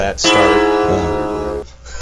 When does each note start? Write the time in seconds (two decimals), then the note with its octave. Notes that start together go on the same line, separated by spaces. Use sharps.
0.24 G#2 E4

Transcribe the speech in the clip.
that start. That was very brave.